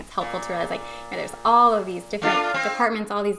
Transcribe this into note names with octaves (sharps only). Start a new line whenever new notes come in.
A#2
A3 D4 F4
C4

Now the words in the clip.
it's helpful to realize like you know, there's all of these different departments, all these